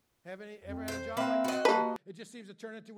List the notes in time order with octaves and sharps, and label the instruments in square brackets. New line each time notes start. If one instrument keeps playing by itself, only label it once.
[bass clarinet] F2
[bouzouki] C5
[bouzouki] A#3 B4 E5 [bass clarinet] C4
[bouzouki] F#4 D#5
[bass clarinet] A#3 [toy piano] G4 A5 A#5 [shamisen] B4